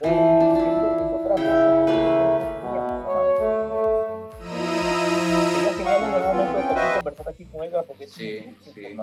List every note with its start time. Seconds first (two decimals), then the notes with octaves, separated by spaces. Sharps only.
0.04 E3 F3
0.40 D4
0.55 D4 E4
1.37 C#3 E4 G5
1.87 A3 A#3 B4
2.63 B2
3.07 C#5
3.40 A3
3.71 A3
4.37 F3 E4 D#5 A#5 E6 D#7
5.85 F5 F#5 C#6
6.01 G#3 C#4 A4
6.32 E3 B3 C4 F4
6.57 C4 C#4 G5
6.75 F#4 B4 C5 D#5 E5